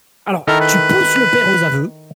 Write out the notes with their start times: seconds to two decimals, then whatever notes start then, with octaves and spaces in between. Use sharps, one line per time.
0.48 D#3 E4 A4 A#4
0.61 B4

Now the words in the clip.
Alors, tu pousses le père aux aveux.